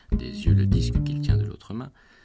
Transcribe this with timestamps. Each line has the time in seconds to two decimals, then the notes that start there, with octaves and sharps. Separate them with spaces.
0.12 G#3
0.47 G2
0.72 A#1
0.95 D3
1.29 G#2